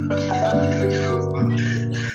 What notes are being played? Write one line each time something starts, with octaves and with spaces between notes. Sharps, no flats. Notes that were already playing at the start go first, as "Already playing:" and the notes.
Already playing: G1 F#2 D3 A#3
B4 D5
F#5
E5
G1 F#2 D3 A#3 B4 D5
G4 B4
F#4 A#4
A#1 A#2 A#3